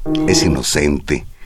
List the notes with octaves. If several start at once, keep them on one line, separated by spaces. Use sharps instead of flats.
D#3
E3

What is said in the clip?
es inocente.